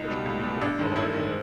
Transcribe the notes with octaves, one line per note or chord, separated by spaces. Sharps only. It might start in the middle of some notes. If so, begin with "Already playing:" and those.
Already playing: C#2 D#4
B2 G3
C#2
B2 G3
A1 D4
G2 D#3 G#3
A1 E4
G2 D#3 G#3